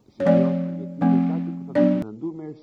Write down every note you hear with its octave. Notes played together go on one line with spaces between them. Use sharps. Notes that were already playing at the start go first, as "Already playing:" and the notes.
C#5
F3 A3 C4 D5
F3 A3 C4
F#3 B3 D4 D5